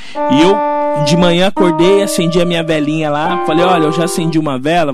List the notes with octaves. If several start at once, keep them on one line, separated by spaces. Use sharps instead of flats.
D4
D#4
D5
F4 G5
G4 B4